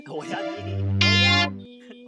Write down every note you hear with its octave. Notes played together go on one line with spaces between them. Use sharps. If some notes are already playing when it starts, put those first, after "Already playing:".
E4 D5 F5
G2
F4